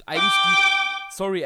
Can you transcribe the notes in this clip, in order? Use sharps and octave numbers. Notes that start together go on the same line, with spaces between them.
G5 D6